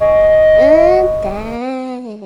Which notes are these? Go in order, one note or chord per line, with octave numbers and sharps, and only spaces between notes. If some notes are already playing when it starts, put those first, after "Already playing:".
Already playing: G#3 B3 D#4 G#4 C#5
B4 D#5
B4 D#5